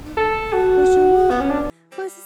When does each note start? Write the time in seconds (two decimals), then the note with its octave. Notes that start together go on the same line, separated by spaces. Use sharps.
0.17 A4
0.53 F#4
1.30 B3
1.40 C#4
1.50 D4